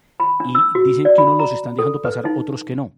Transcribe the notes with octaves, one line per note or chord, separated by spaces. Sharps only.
B5
D4
E6
F#4
D5
B5
A#5
A4
B4
D#4